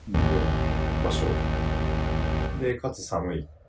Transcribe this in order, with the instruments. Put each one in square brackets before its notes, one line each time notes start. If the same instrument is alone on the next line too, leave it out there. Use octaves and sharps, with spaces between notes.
[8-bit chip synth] A1 D#2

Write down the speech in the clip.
ような場所。で、かつ寒い